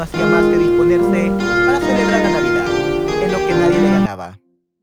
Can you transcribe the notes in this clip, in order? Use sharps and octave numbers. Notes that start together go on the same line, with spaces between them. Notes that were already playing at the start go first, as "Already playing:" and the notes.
D#3 G#3 F4
A#2
G3 A#3
A#2 F4
G3 A#3 D#4
F4
D#4
D#2 F4
D3 F3 G4
D#2 G#4
G4
D3 F3 F4
G3